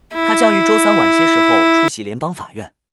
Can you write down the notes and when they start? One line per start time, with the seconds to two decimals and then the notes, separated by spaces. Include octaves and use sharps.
0.14 E4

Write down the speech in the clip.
他将于周三晚些时候出席联邦法院。